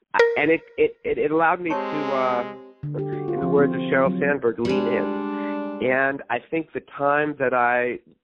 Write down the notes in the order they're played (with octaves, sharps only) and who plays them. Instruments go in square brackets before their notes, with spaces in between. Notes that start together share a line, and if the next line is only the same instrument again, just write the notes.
[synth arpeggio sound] A#4
[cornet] G#3 [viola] C4 G4 [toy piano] C#5 A5 C#6
[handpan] D3
G4
F#4
F4
F3
C4
F#3
[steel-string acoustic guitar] G3 G#3 [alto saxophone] D4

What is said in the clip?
and it it it allowed me to, uh, in the words of Sheryl Sandberg, lean in. And I think the time that I,